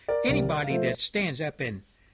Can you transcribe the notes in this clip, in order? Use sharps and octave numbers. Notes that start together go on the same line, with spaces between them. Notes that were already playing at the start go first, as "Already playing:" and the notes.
A#4 D5
C2 C3 G3
F5
F3 A3 C5 E5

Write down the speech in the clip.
anybody that stands up and